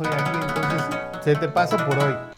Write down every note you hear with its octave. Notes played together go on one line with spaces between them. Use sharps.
B2 B3
C#4
B3
F#3 C#4
B3
C#4
A3 B3
C#4
B3
B2 C#4
B3
B2 C#4
F#3
A3
B2
E4
B2 D4
F#4
G#3 E4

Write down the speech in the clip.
hoy aquí, entonces se te pasa por hoy.